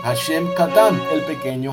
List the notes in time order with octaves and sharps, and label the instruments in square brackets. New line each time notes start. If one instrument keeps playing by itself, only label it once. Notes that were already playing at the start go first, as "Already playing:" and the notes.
Already playing: [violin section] C#5
C#4 F#4 C#5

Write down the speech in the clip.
Hashem Katam, el pequeño